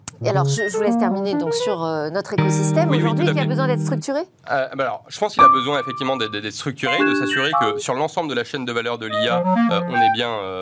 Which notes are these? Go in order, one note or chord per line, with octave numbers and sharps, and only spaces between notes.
A#2
C#3
A#6
A4
A#3
G3
D4
A#4
B4
D#3 G3 A#4
D6
F5 C6 C7
D4 G4 C#6 F#6 G#6 E7
G6 A6 A#6 E7 F#7
F5 G#5 C#6 D6 E6
G#4
D#5
F3
F#3
A#3
F3
G5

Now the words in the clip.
Et alors, je, vous laisse terminer donc sur euh, notre écosystème aujourd'hui qui a besoin d'être structuré. Euh, bah alors, je pense qu'il a besoin effectivement d'être structuré, de s'assurer que sur l'ensemble de la chaîne de valeur de l'IA, euh, on est bien,